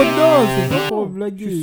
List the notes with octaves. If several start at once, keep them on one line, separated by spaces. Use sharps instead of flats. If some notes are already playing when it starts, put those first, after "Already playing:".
Already playing: C3
D3